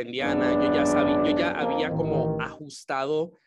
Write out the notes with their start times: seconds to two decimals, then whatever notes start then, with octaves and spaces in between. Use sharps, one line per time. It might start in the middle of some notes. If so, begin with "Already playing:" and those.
0.20 G#1 F#2 B3 D4
1.58 F2 A#3
1.89 A1 D#3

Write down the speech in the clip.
Indiana, yo ya sabía, yo ya había como ajustado